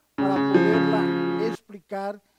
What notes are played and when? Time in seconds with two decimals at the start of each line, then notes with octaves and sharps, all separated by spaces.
0.18 C#3
0.36 C#3
0.54 F3
0.73 C#3